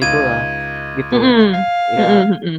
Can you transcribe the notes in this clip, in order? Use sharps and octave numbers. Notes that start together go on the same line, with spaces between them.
C#2 D#4 G#6 D#7
F5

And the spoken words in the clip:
itulah gitu. Mm-mm, Ya, mm-mm, mm-mm.